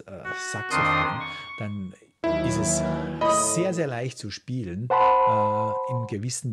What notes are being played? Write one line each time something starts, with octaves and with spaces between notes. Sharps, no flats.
F#4
F2 D#3 D4 C6 D#6
C#6
D#2 E3 F#3 E4
A2 D#5 B5 D#6
C5 F#5 A5 B5 C6